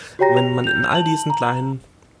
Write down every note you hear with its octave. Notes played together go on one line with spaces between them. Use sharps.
F#4 G4 C#5 G5 A#5 A#6
F7
G6 F7
A5 F#7
A#5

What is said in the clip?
wenn man in all diesen kleinen